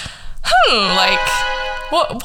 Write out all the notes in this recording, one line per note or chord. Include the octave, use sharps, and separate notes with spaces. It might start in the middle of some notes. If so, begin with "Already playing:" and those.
C5 D#5 G#5 B5 F#6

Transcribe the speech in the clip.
hmm like what